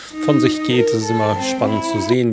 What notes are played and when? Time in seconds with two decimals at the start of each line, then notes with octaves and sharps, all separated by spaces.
0.12 D#4
0.72 A#4
1.04 A4
1.35 C4
1.67 E4